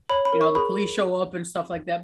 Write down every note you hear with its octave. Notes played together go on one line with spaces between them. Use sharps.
C#5 B5
B5
A#4
C#6
G#4 B5